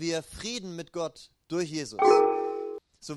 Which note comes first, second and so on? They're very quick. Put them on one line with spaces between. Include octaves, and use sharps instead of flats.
G5 G#4 F#4 E4 A#4